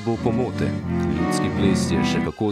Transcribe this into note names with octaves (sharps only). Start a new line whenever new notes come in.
E2 C#3 F#3 A3
G2 D3 F#3 A3
F2 C3 F3 A3
D3 F#3 A#3 D#4 F#4
F2 C3 D#3 F#3 A3
E3 G3 B3